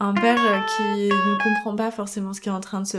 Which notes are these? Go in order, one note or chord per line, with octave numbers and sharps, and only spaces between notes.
F4
C#5
A4
C#5
G#5